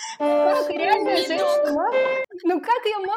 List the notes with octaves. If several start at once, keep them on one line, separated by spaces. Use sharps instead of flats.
D4
G4
C5
D5
C5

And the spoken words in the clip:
Как реальная женщина ну как ее